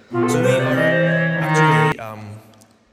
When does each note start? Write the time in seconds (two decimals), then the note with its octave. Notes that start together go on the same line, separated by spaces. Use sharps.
0.12 B2 F4
0.23 A4
0.34 B4
0.44 C3 C5
0.59 D5
0.75 E3 D#5
0.91 C5
1.07 C#5
1.37 D#3
1.54 A#4
1.69 A4